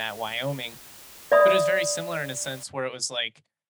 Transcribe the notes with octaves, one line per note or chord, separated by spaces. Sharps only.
D5 E5 B5 D#6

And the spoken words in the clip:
at Wyoming. But it was very similar in a sense where it was like